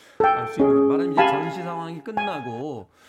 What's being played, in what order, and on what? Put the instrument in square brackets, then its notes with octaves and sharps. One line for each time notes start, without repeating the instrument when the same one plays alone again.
[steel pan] A4 G5
C#4 G#4
G4 F5 G#5 A5 B5
G#5